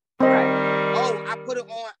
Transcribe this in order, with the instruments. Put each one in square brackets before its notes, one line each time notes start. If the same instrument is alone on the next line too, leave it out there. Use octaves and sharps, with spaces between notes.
[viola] D#3 G3 [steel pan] C4 D#5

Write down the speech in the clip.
Right. Oh, I put it on.